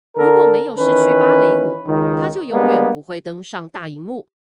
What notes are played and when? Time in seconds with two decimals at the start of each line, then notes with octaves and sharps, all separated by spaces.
0.16 D3 A4 A#4
0.78 D#3 E3 C#4 B4
1.87 C#2 D#3
2.52 G3 G#3 A#3 B3 D4